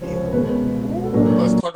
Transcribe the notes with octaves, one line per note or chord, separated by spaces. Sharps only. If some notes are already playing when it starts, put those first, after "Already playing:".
Already playing: C#2 C3 F3 C5 C#5
A#4
B2 G#3 B3 B4
A4
A#2 F#3 A#3 D4 A#4